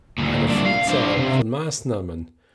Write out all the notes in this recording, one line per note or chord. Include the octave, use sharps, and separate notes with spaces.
D2 A#2
C2 D4
F5
D4 C5
C3